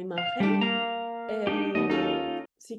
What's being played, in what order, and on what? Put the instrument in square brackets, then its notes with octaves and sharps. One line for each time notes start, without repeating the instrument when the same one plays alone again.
[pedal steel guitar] F5
[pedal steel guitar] G3 D4 [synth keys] A3 G4
[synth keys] A#3 [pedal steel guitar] F5 A#5
[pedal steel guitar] D4 D#4 G4
[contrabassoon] D#2 [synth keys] A3 B3 [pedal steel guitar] D#5
[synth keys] C#4 A4 [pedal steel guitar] D#4 F4